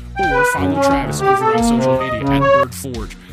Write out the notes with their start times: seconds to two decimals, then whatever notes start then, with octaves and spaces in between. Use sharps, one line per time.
0.16 G5
0.31 B4
0.56 F#2
0.74 C#4
0.97 D2
1.20 G4
1.41 A4
1.53 A#3
1.75 C3
1.99 D#5
2.18 C#3
2.41 C#5